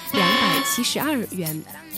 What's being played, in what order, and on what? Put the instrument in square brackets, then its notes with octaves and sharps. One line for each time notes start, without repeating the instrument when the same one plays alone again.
[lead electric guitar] C#4 C5 [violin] C#6 A6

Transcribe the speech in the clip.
两百七十二元。